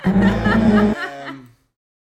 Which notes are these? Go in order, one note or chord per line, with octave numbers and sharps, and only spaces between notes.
F#3
A1 A2 G3
G#3
A3
G#3